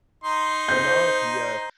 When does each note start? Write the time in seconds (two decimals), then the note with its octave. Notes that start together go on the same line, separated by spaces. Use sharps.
0.24 D#4 C6
0.69 C5 G6